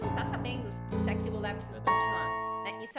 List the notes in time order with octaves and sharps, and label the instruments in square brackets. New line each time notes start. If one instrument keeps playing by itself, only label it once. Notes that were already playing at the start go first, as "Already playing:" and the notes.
[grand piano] A#1 A5 [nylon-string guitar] F#2 C#3 D#4
[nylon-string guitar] F2 G#3 B4
[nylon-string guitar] A2 E4 D5 [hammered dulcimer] A#5 C#6